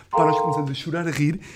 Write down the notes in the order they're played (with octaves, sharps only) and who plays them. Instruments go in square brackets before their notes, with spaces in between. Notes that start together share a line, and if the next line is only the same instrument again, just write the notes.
[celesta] A4 A#4 F5 G5 A#5 C6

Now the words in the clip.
Para nós começamos a chorar, a rir,